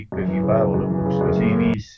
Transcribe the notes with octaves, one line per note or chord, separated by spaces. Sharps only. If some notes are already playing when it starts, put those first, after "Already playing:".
F#2
E3
C#3
F#2
F#2
E3
C#3
F#2
A2
A#3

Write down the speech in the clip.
ikkagi päeva lõpuks ka CV-s